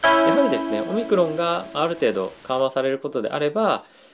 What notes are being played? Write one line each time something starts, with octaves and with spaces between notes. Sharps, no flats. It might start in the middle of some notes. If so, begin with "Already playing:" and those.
C#4 E4 G6